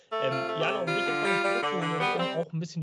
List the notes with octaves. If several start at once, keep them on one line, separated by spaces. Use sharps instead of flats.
A3
C3 F4
A3
G4
C3
G3 F4
D3
G3
G3
D3
D3
G3 B3
G3 C4